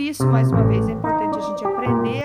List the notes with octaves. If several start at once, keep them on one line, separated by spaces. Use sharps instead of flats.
C3
A1
D#4
D5
G4
A#2